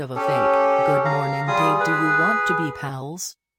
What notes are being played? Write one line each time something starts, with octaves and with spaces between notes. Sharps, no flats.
C#4 G4 A4
F5 A#5
G3 F4 G#4 D#6
G#4 B4